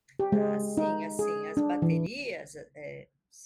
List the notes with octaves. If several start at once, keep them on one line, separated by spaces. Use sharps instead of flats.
G4
G#3
D#4
G#4
D4
E3